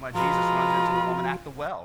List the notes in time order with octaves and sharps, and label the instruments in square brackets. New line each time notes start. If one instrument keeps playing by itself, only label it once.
[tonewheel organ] F3 F#4 [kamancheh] G#3 B4 [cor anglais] F4 [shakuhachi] A#5